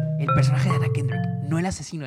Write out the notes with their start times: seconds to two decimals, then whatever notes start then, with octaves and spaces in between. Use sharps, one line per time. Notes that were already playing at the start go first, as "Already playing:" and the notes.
Already playing: B2 D#3
0.29 C3
0.70 A2
1.12 F3